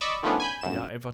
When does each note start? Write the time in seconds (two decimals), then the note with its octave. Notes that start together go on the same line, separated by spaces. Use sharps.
0.01 D5 D#5 B5 C#6 D6 E6
0.23 D#3 F3 A3 B3 C#4 D4
0.40 G#5 B5 G6
0.61 G1 F#2 E7